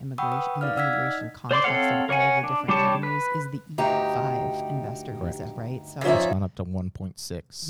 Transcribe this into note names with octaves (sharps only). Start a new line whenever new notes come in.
F#5 G5 B5 C#6 D#6 E6
B4 D#6
D#4 D5 F5 F6
D5 F#5 E6 F6 G#6 B6
D#4
D#5
C5 D5 C6 D6
C4 A4 C#5 F5 F#5
A#4 C#5 F#5 G#5
D4
G3 D4 G4 C#5 A5
B4
D2 G2 D#4 G4 A#5
F3 C#4 D#4 D5 E5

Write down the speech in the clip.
immigration in the immigration context of all the different avenues is the EB5 investor Correct. visa, right? So It's gone up to 1.6.